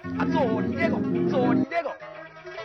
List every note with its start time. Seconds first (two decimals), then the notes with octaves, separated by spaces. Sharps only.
0.04 F2
0.19 C3 F3 A#3 C#4
0.34 C2
0.50 A#2 F#3 A#3
0.65 F#1
0.81 F#2 D#3 G#3
0.96 C3
1.10 F3 A#3 F4
1.26 C2
1.40 C3 D#3